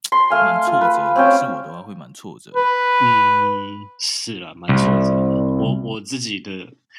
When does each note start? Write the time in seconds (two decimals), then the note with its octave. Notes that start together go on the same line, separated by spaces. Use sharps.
0.12 C6
0.30 A3 F5 G#5
0.67 F4
0.81 B4
1.16 C4 C#4 G5
2.55 B4
4.69 C2